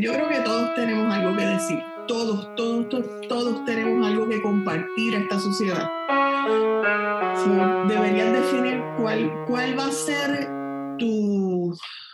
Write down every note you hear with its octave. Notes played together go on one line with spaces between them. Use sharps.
E4
G#3
C#4
F#4
F#4
E4
C#4
A3
G#3
F#3
F#3
F#3
D#3
D#3
D#3
C#3